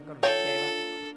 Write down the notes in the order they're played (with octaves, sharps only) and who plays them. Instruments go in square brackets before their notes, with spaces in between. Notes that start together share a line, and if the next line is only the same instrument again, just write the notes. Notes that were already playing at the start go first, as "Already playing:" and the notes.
[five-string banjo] F4 C#5 G5 [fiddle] A4